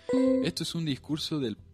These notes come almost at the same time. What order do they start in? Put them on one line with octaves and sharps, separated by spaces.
B4 C4 C5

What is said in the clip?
Esto es un discurso del